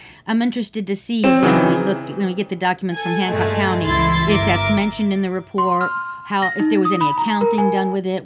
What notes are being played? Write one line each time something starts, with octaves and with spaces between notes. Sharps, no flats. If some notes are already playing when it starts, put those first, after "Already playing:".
C4 C#5 E7
C#3 E3 D#4
A4 G#5
G2 A#2 G#3 A3
C#2 E3 E4 C6 A6 B6
G1 A#4 E5 D6
C6
F6
A#6
D#4
D#6
B5
A#5
A#4
G#5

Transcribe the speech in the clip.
I'm interested to see when we look when we get the documents from Hancock County if that's mentioned in the report, how if there was any accounting done with it.